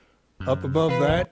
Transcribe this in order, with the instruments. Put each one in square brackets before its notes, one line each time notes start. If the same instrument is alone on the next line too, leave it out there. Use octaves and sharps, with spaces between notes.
[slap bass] F#2
[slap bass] E3 [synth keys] B4 F5
[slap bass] A1 F2 B2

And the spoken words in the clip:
Up above that,